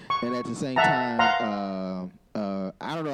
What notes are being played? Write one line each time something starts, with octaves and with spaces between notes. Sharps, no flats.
C#6
E5 F#5 A5 A#5
F5 F#5 A#5 C6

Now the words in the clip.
and at the same time, uh, uh, I don't know.